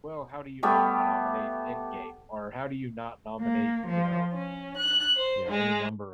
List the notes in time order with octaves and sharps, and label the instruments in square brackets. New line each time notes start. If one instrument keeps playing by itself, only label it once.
[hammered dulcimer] G3 A3 B3 G4
[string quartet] A#3
F3
C#4
F#6
C5
G#3